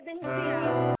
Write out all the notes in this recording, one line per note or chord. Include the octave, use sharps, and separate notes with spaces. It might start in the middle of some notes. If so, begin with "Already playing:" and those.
C3 D4
E4
B2 D4
C4